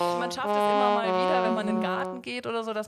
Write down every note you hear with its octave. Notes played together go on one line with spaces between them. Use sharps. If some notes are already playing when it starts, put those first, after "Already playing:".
Already playing: F3
G#3
F#3
F#3